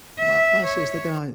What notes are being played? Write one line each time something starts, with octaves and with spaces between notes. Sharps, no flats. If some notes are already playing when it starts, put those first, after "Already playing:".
E5
C#5